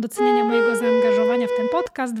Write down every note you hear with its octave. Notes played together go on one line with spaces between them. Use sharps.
G#4
A#4
B4
B4